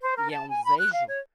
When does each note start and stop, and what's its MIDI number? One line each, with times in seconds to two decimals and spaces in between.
0.01 0.15 72
0.17 0.29 70
0.29 0.49 81
0.49 0.64 80
0.64 0.73 83
0.79 0.90 90
0.93 1.05 77
1.09 1.19 73